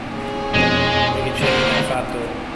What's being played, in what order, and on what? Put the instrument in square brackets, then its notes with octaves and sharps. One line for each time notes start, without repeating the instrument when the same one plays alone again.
[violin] G#4 C#5
[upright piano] E1 F2 [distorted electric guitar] G#3
[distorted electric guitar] D2 A#3 [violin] C5 F#5